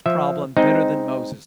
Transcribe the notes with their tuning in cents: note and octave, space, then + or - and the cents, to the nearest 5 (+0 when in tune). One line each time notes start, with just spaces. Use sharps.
F3 +0 E5 +0
G#3 -10 C4 +0 D#4 +0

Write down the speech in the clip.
problem, better than Moses